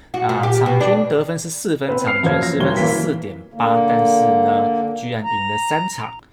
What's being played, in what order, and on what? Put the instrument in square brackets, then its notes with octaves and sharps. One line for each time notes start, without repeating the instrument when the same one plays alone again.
[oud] F#4
A#2
G4
B2
D4
[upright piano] B3 C4 B4 C5
F6 C7 F7
F#2 F3 A#3 C5 G#6
A#6
F#1 F#2 G3 A#3 C#5 G7
B1 E3 A#3 B6
[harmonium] D3 A#3
A#5